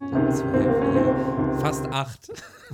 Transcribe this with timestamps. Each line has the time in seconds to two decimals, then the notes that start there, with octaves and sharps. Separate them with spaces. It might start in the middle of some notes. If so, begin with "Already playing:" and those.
Already playing: C#4
0.12 C#2 C3 D#3
0.54 C#2 C3 D#3 C4
0.68 A#3
0.82 C#4
0.95 C#2 C3 D#3 C4
1.37 C#2 C3 D#3